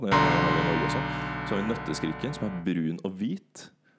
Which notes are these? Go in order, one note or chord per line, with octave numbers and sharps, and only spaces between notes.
B1 D3 A#5 C6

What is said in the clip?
Det her har vi i Norge og sånn. Så har vi nøtteskriken, som er brun og hvit.